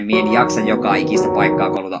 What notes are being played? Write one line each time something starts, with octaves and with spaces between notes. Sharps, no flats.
F#3 C#6
D#3
B3
D#3
F#3
D#3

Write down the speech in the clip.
mien jaksa joka ikistä paikkaa koluta